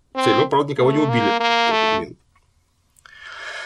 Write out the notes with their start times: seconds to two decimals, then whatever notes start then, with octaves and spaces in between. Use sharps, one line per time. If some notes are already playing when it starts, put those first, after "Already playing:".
0.16 C4
0.78 A3
1.09 A#3
1.40 A#3
1.71 A3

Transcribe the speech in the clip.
цель. Ну, правда, никого не убили в тот момент.